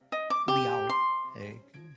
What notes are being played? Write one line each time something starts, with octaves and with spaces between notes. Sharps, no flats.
D#5
D6
G4
C6